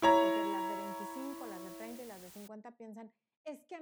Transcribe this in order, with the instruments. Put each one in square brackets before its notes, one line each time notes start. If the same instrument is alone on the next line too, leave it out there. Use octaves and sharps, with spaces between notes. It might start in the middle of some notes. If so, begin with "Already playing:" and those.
[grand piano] E4 C#5 A#5